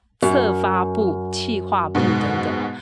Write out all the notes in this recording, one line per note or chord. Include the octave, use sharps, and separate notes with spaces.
F#2
G#2 B2